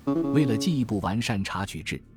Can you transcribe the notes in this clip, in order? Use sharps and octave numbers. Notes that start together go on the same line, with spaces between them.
C#3
E3
C#3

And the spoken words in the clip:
为了进一步完善察举制，